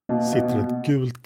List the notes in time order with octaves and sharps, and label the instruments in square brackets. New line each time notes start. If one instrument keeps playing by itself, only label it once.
[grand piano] B2 [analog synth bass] A#3
[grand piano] B2
[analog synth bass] B3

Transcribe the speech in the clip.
sitter ett gult